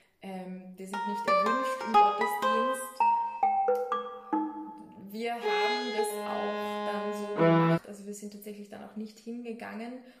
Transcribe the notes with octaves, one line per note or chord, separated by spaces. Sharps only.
A#4
D5
C5
A#4
G#4
B5
C5
A#5
G5
B4
D6
D#4
G#4
G#3
E3